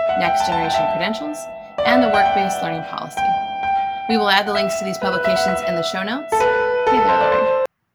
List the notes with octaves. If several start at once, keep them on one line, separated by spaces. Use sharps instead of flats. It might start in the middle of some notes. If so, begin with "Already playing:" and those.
Already playing: E5
F#5
G5
A5
A5
G5
E5
D5
F#5
E5
F#5
G5
G5
G5
G5
F#5
F#5
E5
B4
B4
E5
F#5
E5
A4
B4
A4
A4
C5
D5
C5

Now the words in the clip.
Next Generation Credentials and the Work Based Learning Policy. We will add the links to these publications in the show notes. Hey there, Lori.